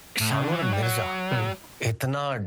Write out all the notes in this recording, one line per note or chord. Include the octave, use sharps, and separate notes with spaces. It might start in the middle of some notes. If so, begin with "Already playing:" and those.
A2
C#3
D3
E3
F#3
G3
F#3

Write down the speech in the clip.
शानूर मिर्ज़ा हम्म। इतना